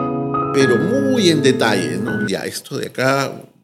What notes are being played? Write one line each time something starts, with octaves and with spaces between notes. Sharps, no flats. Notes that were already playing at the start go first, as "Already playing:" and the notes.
Already playing: C#3 E3 B3 D#6
D#6
E6
A2 G#3 B3 G#6
B2 A3
G#6
A2 G#3 B3 F#6